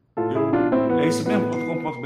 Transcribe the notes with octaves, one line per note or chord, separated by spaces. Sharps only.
A2 F4 A4
A2 E4 G#4
E3 D4 F4
A2 C4 E4
E3 B3
A2
A2 B3
E3
E3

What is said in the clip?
Eu, é isso mesmo? .com.br?